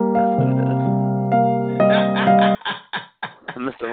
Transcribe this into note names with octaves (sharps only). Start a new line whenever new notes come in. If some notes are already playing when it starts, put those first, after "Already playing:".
Already playing: G3 A#3
F5
C3
G3
A#3 F5
G3 D#5
G3 F5